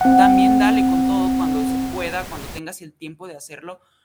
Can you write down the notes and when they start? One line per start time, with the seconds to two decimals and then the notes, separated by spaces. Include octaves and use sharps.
0.01 C4 F#5